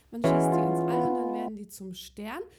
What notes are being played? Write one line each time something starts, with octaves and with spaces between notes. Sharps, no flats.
E3 G#3 B3 C#4 F#4
F4
B3